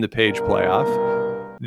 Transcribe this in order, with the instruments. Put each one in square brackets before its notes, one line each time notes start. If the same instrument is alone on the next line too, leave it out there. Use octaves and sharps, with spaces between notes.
[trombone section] C2 G2 B2 A#4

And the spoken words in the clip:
the page playoff. Mm-hmm.